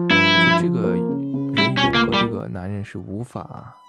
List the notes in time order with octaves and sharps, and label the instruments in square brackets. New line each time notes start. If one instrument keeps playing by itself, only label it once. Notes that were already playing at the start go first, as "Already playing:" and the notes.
Already playing: [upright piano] F3
[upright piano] G2 [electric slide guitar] E4
[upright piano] F3
F3
A#3
C#3
C#3
[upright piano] G3 [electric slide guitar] E4
[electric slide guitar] C#4
[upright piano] C#2
[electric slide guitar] A#3
[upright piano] A#3
[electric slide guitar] G3